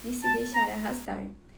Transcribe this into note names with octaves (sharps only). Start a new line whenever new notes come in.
A5
A#5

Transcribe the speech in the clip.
de se deixar arrastar